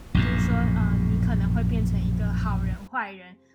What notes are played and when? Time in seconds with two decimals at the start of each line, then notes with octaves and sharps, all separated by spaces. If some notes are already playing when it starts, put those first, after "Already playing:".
0.15 A#1 F#2 A2